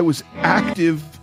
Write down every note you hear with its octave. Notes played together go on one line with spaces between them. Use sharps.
E2 C#3 G#3 B3 D4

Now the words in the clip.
was active.